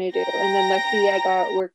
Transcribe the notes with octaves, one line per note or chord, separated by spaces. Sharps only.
G5 A#5 A#6